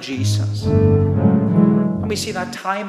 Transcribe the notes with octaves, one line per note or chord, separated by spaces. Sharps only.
G#2
G1 F2 A2 D3 A3
A2 C#3 F3 F#3 G#3 A3
D3 E3 F#3 G#3
F#1